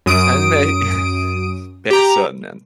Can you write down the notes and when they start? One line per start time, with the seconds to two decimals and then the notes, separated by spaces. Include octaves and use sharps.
0.06 F#2 D#6 D7
1.90 G4 A#5